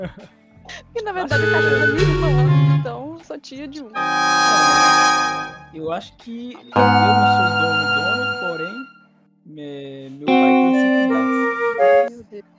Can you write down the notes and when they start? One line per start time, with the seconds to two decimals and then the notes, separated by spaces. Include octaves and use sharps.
1.31 A2 G#4 A4 F#6
1.98 F1 D3 F#4 A#4
2.47 C3 C#4 F4
3.96 D#3 F#3 C4 D#5 G5 G#5
6.76 G#2 B3 F#5 F6
10.28 C4 F#4
10.72 D5
11.09 A#4 D6
11.77 G#4 C#5 F5